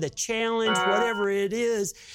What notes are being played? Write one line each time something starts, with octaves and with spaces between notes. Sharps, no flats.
F#3 B4 C#5 F#5 A#5 F6 F#7